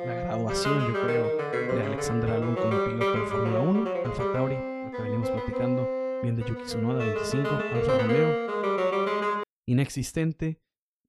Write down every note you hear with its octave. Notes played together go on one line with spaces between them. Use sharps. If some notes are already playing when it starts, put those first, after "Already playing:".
Already playing: F3
G3
G#3
G#3
G3
D#3
D#3
D3
B2
C3
C#3
D3
D#3
E3
F#3
G3
G3
G#3
G3
F#3
G3
F#3
F3
G#3
G3
C4
B3
B3
C4
B3
C4
B3
B3
A#3
A3
G#3
A3
G#3
A3
A#3
C4
B3
A#3
G#3
G3
F#3
G3
G#3
G#3